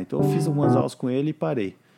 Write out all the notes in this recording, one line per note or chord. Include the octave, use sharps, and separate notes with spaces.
D3 G3
B2 E3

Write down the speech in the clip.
Então, eu fiz algumas aulas com ele e parei.